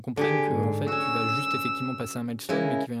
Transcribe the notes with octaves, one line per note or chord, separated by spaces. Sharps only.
D3 G4 G#4
G#2
C#4 F#4 E6
C#3 G#3 E4 A#4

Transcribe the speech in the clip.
comprennent que en fait, tu vas juste effectivement passer un milestone, mais qu'il va y